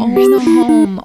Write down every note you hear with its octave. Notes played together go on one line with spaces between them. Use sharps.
G4
E4
D#4